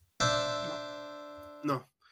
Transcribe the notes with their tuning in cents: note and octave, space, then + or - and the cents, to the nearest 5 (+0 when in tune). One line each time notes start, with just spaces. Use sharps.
D4 +0 C5 -10 E5 +0